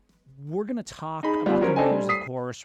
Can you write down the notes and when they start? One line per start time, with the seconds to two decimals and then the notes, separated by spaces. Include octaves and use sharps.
1.23 D#4 G#4 B5
1.46 G3 B3 F4
1.61 F#3 C#4 A#4 C5 C#5
1.76 D4 A4 C5 D#5 G5 G#5
1.91 G3
2.09 D#6 B6 C7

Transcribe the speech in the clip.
we're going to talk about the news, of course.